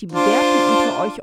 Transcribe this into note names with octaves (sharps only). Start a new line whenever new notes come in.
D4 F4 C5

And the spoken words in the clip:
die Bewährten unter euch